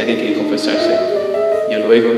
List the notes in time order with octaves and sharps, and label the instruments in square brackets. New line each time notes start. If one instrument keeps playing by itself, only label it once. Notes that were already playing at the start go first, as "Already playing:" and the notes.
Already playing: [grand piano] D#5
[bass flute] E4
D#4
D#4
D4
D#4
[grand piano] D#5
[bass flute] F4 [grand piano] E5
[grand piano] E5
[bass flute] F#4 [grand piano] D#5
[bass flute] G#4
[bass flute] G4 [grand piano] D5
[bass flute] G#4 [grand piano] E5
[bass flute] A4 [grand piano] D#5